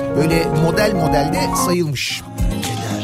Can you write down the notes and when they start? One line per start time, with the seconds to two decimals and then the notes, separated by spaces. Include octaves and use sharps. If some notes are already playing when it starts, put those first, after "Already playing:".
Already playing: C#3 C#5
0.10 A#4
0.16 F3
0.21 A#4
0.31 G#4
0.45 A#3
0.53 A#4
0.73 C#3 C#5
0.95 F5
1.02 C#3 G#5
1.16 F#5
1.30 F3
1.37 A#5
1.53 C#6
1.58 C4 C6